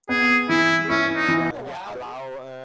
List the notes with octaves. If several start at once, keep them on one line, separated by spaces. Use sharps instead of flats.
B3 G#4
E3 E4
C#4 E4
D#4
E3